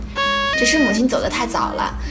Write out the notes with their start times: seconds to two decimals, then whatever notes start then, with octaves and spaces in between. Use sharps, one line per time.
0.17 C#5
0.54 D#5